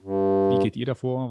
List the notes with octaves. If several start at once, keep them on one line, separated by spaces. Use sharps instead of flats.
G2